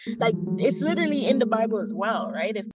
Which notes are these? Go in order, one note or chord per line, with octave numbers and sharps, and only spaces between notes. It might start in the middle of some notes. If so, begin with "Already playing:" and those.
G#3 A#3
E3 F#3
F3 G3
F#3 G#3
G3 A3
G#3 A#3